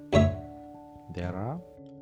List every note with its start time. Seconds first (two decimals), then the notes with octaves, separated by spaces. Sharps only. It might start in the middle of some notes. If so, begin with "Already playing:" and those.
0.13 D2 A2 C#5 E5